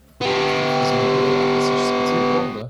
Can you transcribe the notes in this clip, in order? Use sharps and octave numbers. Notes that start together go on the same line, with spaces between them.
B3 G4